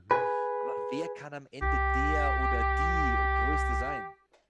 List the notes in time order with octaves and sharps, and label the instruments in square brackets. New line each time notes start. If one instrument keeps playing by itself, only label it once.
[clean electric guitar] G#4 B4
[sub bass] C2 [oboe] G4